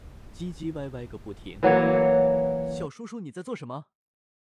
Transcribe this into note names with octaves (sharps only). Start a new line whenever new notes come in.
E3 F#3 A#3 C#5